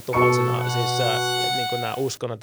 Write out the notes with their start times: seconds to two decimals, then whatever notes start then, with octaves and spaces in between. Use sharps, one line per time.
0.13 B2 A4 C#6 C#7
0.59 F#5